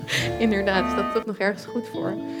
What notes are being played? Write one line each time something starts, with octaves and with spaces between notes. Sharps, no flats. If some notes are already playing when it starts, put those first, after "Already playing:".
D2 F4 D5
A3 B3 D#5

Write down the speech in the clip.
inderdaad, is dat toch nog ergens goed voor.